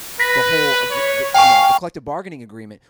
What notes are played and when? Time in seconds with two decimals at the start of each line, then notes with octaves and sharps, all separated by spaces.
0.20 B4 A#6 B6
0.90 C#5
1.34 F5 G5 G#5 C#6